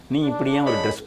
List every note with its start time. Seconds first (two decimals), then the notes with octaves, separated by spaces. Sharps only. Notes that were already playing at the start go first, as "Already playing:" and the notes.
0.23 D4
0.67 G#4 C#5 D#5 B5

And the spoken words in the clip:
நீ இப்படி ஏன் ஒரு ட்ரெஸ்